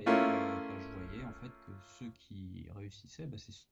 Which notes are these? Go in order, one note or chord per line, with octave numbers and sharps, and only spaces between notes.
A3 A#3 C#4 E4 F4